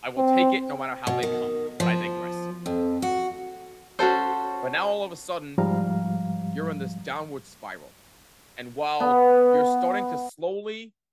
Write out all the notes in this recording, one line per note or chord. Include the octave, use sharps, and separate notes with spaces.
C4
B2
D#3
F3
F2
F#4
C#4 F#4 A4 C5
G#2 F3 G3 F5 A#5
B3